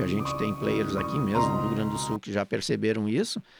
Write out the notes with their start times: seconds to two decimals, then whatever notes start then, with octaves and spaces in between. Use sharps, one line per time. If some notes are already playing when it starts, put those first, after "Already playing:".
Already playing: C#2 C#3 E3 G3 C4 C#6 D#6
0.19 D6
0.25 C#6 D#6
0.62 D2 C#3 E3 G#3
0.98 C#6 D#6
1.34 C#2 B2 G#3 C4 D#4 A#5 C6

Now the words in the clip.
A gente tem players aqui mesmo, no Rio Grande do Sul, que já perceberam isso,